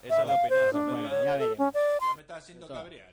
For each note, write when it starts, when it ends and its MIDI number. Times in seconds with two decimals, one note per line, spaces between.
0.10 0.22 76
0.28 0.48 77
0.50 0.73 72
0.73 1.06 62
1.10 1.38 73
1.39 1.53 69
1.58 1.69 61
1.74 1.98 74
2.00 2.11 84